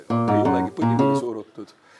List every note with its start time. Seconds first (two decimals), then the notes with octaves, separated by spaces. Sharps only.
0.10 A#2
0.28 G#2
0.45 F#2
0.82 A#2
0.99 C#3